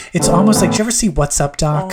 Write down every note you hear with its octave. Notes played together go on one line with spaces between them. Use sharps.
D3 A3 C4
A2 E3 B3